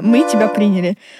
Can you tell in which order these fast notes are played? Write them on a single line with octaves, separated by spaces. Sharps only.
D4 F4 D5 B4